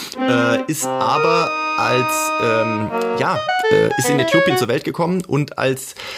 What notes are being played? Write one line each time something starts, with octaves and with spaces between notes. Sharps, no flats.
C4
C3 C4
A#4 D#6
D#4
F#3 A#3
D#5
F#5
A4
G#5
B3
E4
C#5
F#4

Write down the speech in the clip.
äh, ist aber als ähm, ja äh, ist in Äthiopien zur Welt gekommen und als